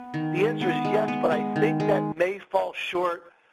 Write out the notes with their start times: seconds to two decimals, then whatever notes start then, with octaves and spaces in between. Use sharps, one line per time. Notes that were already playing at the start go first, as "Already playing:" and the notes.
Already playing: B3 B4
0.14 D#3
0.37 G#3
0.61 B3
0.85 G#3
1.08 B3
1.32 G#3
1.56 D#3
1.80 G#3